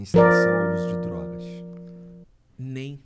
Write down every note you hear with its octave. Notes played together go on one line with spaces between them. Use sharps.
F3 A#4 D5